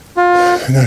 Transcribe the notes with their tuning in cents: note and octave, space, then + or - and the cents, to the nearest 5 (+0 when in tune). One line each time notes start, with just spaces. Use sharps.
F4 +25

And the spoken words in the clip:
Wenn der